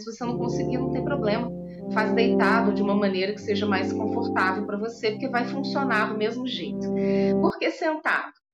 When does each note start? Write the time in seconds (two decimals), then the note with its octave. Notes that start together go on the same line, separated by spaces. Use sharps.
0.20 D2 C3 F3
1.79 F2 C3 G3
3.39 G2 F3 A3 C4 G4
4.98 C3 E3 G3
6.57 E2 C3 G3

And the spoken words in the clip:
se você não conseguir, não tem problema. Faz deitado de uma maneira que seja mais confortável para você, porque vai funcionar do mesmo jeito. Por que sentado?